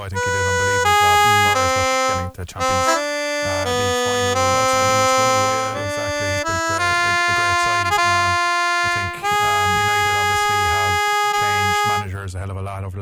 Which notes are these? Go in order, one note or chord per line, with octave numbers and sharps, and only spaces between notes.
B4
G#4
C4
C4
E4
D4
B3
C4
D4
E4
F4
F4
G#4
F4
G#4
G#4